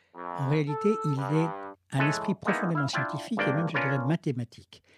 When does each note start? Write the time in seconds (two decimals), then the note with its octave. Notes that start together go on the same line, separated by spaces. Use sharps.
0.14 F2
0.68 A4
1.16 G2
1.98 E3 G#3 A4 B4 C#5
2.45 G#3 A#3 B3 D#4 E4
2.75 E4 F5
2.93 D4 E4 F4 G5
3.37 G#1 G2 A#3 D4 D5 G5
3.74 C#4 D4 F4 A#4 B4 C#5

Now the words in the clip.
En réalité, il est un esprit profondément scientifique et même, je dirais, mathématique.